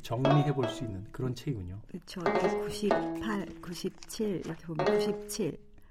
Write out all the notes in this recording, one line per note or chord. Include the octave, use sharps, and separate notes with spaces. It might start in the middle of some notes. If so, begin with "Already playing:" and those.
E4
F#4
E4
G#3
F#3
G#3
E3
F#3
G#3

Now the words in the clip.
정리해 볼수 있는 그런 책이군요. 그렇죠. 이게 98, 97 이렇게 보면 97.